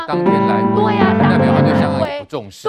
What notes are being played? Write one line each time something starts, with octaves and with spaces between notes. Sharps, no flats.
F3
A2 G3
A2
G2 A3
D3 A#3
G2 C4
D3
G2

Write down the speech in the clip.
对，当天来回。对呀、啊，代表他对香港也不重视。